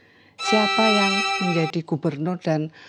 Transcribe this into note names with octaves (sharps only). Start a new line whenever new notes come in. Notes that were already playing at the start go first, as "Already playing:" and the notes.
G4 E6